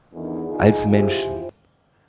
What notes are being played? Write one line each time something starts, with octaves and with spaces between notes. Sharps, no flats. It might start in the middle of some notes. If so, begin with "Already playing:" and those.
E2 D3 D#3
D#4 F4 G#4
E4 F4 G4 G#4 C5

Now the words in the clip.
als Menschen